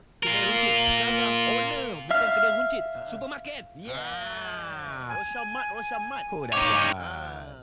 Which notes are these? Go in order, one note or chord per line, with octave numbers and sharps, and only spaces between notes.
F4 A#4
E5 F5 F6
G#5
D#4 C#5 D6